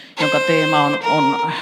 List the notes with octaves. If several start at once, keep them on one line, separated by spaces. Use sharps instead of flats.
C5
A#4